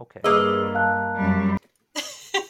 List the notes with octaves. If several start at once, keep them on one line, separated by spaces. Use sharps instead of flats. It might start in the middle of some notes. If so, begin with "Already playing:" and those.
G2 A#3 G#4 B4 D#5 E6
F5 A5 F#6
F#2 G3